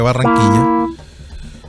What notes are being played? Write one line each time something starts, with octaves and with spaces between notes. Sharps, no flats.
A#3 E4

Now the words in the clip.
Barranquilla.